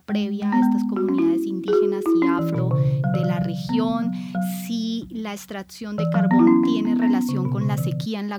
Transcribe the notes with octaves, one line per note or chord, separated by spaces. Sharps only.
G#3
G#3
B3
G#3
F#4
C#4
E4
G#4
F#4
E4
C#4
E3
B2
C#3
F#3
E3
F#3
F#3
B3
F#3
F#3
E3
F#3
B3
E4
C#4
C#4
B3
B3
C#4
C#3
B2
C#3
E3